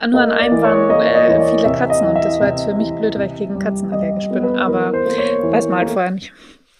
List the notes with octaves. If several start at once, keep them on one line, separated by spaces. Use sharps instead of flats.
A#3 D#5
D5
E3
C#5
A#3 D#5
D#5
E3 C#5
D5
C3 E5
D#5
E3
E5
C3
E3
C3
G3
G3 D#5
B3
B4
E3 A#4
C5
A#3
C#5
E3
A#3